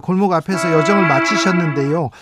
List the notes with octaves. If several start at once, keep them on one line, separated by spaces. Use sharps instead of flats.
C#4 E4